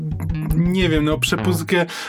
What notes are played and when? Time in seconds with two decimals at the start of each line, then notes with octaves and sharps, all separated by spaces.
0.11 F#2
0.29 E3
0.34 D#3
0.50 D#3
0.65 C#3
0.82 B2
0.97 C#3
1.12 B2
1.28 G#2
1.38 A2
1.43 G#2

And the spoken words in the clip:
nie wiem, no przepustkę,